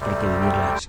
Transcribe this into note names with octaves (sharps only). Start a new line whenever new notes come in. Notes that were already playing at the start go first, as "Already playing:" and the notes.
Already playing: D2 C3 G3
G5